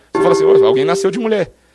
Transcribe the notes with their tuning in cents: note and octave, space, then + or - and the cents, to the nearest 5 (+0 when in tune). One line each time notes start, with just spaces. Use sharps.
E4 +0 G4 +0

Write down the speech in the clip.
Você fala assim, alguém nasceu de mulher.